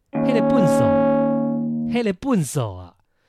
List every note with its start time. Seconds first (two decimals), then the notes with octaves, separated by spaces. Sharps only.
0.15 D#2 C#4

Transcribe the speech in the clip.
：“黑的笨手。”黑了笨手啊，